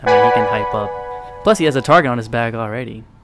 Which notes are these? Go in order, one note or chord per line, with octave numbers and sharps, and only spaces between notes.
B4 D5 F#5 G#5 B5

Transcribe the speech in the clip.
I mean, he can hype up. Plus, he has a target on his back already.